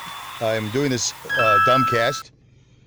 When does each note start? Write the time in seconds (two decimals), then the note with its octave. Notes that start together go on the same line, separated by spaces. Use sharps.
1.29 G#6
1.34 G6
1.39 E6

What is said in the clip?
I'm doing this uh, dumbcast